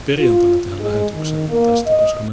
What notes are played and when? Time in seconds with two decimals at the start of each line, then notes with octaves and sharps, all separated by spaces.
0.18 F4
0.79 G#3
1.15 D#3
1.49 A#3
1.87 D#5